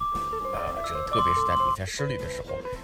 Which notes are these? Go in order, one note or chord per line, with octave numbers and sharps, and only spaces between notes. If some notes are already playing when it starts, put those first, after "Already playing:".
Already playing: D6
E6
D6
C6
C6